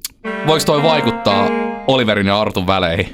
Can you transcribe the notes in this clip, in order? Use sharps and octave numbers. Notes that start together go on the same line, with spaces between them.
G3 A3
A#3 C4
G#3 A#3